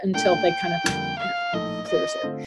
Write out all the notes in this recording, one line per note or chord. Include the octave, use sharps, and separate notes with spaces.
A#2 A3 D4 G5
F2 D3 G3 A#3
F5
A#1 A2 A3 D#4 A4 D#5
D#5
D3 A3 C4 F4 C5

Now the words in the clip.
until they kind of clears it.